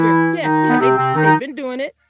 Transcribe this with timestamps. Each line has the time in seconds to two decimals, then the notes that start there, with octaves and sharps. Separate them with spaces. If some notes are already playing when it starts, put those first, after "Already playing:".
Already playing: E3 E4
0.41 D#3 D#4
0.67 B3
0.78 C3 C4
0.96 C3 C4
1.15 D#3 D#4
1.25 D#4